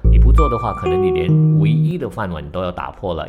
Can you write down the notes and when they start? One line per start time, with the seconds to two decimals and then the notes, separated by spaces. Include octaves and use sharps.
0.05 A1
0.38 D6
0.86 F#4
1.29 D#3